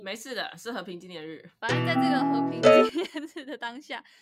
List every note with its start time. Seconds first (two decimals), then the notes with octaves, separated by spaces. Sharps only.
1.69 B2 E3
1.95 C4
2.20 C#4
2.63 B3 A4 C#5 D#5